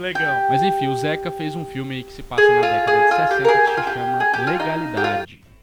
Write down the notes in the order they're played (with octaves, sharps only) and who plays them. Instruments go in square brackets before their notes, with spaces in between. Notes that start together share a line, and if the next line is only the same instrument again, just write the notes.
[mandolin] G4
G#4
F4
G#4
F4
G4
A#4
G#4
G4
F4
G4
G#4
G4
F4
D#4
G4
F4